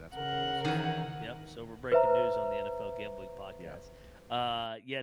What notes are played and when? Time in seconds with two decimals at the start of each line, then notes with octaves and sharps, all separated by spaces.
0.14 C#3 A#4 F#5
0.65 D#3 E3
1.92 B4 C5 E5 A#5